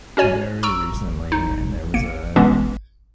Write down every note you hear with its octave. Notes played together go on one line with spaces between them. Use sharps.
C#4 F#4 C#5 G#5
A#5 C#6 E6 D7
D#4
A#3 C#7
B2 E3 G#3 B3 C#4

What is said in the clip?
very recently. And there was a